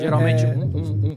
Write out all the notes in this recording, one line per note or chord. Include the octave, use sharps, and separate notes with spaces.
A#2
C3
F2
G2
G#2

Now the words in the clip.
geralmente é- um, um, um